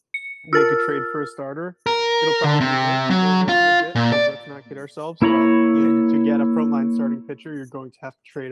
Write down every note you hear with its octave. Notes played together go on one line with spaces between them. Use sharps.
C#7
F4 A#4 A5 E6 F6 A6
A#4
D3
C3
F#3
F4
A#2
D5
A#3 E4 C#5 A#5 B5